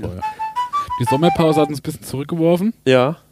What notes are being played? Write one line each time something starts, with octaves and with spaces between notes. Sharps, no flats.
A5
A5
B5
D6
B5
A5
G5
E5
G5